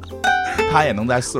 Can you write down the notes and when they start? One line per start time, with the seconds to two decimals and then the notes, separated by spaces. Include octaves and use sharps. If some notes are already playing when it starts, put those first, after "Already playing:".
0.24 F#5 G5
0.58 A4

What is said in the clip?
他也能在四十。